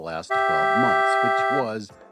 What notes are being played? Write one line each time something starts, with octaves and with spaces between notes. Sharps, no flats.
G4 E5